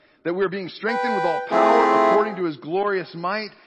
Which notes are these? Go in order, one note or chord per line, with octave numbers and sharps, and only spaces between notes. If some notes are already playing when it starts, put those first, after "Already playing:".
B4 G5
A3 C4 E4 F4 G#4